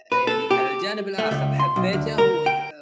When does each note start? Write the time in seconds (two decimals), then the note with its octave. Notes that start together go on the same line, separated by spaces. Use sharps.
0.12 B4
0.27 A4
0.51 G4
1.18 A3
1.31 C#2
1.59 C6
1.76 B1
1.93 D2
2.18 A#4
2.46 G5